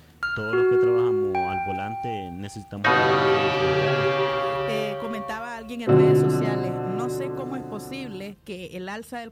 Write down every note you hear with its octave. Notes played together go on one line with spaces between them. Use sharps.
F6
F#4
G5
A1 B2 D#4 G4 C#5 F5
B2 D3 F3 F#3 C4